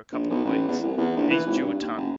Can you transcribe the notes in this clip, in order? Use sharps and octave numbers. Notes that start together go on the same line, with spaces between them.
A#1
B1
A1
E2
C2
E2
A#1
E3
G#1
G2
D#2
F#1